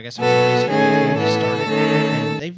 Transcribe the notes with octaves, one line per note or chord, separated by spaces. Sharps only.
B2 F#3 B3 A4
D#3 A3 C#4 G#4
A2 E3 B3 A4
D#3 A3 C#4